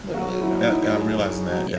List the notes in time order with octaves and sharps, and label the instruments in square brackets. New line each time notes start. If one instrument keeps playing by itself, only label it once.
[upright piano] F#3 [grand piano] F#4
[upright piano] F#3 [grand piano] E4
[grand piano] D#4
[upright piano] F#3 [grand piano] E4
[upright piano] G#4
G#4
F#3